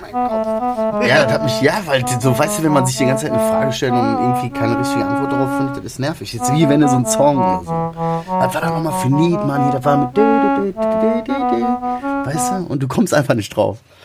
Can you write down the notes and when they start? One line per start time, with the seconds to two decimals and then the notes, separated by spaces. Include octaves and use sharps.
0.14 B3
0.29 A3
0.45 A3
0.60 B3
0.76 A3
0.91 G#3
1.07 G#3
1.23 A3
1.38 A3
2.01 B3
2.22 A3
2.43 G#3
2.63 F#3
2.95 A3
3.26 A3
3.89 B3
4.03 C#4
4.16 B3
4.51 C#4
6.39 B3
6.60 A3
6.81 B3
7.01 A3
7.33 F#3
7.64 E3
7.95 E3
8.26 F#3
8.57 E3
8.89 F#3
9.10 F#3
9.31 G#3
9.51 B3
9.82 B3
10.15 C#4
10.76 A3
11.29 C#4
11.39 B3
11.60 B3
11.80 B3
12.02 C#4
12.33 B3